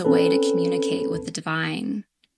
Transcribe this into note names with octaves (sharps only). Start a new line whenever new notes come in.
C4 C#4 A4 B4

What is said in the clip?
a way to communicate with the divine.